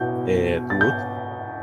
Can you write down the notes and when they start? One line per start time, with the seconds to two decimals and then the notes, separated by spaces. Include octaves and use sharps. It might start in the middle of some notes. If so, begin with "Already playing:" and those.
Already playing: B2 B3 E4 G6
0.70 A6
0.81 G6